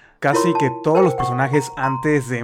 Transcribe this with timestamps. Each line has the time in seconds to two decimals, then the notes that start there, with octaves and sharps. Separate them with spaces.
0.33 E4 F4 A#4 C#5 C6
0.55 A5
0.95 A#4 C5 G5 G#5
1.18 F#5 C#6
1.53 A#5
1.83 A#5 C6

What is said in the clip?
Casi que todos los personajes antes de